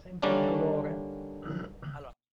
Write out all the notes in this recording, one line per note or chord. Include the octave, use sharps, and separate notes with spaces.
D3 D#3 G3 A#3 C#4 D4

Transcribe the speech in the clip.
Senti il dolore. Allora,